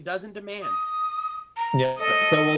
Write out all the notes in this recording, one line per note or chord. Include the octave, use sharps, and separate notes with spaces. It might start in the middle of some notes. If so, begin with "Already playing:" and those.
D#6
A#5
A4 D#5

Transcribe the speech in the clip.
doesn't demand. Yeah. So, well,